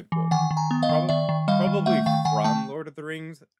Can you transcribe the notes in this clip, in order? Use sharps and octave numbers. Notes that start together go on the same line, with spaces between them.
E3
D#3 F#5 G#5
D#3
G#5 A#5
B3
D#5 F5
D#3
D#3 D5 E5
D#3
G3 D#5 F5
D#3
A3 E5 F#5
D#3 F5 G5
D#3 F#5 G#5
A3 G5 A5